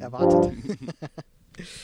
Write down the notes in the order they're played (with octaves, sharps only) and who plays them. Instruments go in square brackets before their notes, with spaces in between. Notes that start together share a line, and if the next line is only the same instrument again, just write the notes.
[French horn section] G2 [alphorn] F3